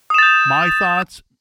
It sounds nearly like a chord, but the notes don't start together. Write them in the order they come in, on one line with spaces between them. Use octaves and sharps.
D#6 E7 A6 G6